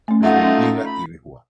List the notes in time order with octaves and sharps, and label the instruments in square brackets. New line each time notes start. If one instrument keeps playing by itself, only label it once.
[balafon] A3 C#4
[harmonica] A3 D#4 F4 [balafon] E5 F#5
[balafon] C#4
[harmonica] B5